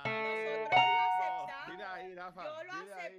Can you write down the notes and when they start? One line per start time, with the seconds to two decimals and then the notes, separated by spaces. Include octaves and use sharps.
0.05 A3
0.72 F#5 A#5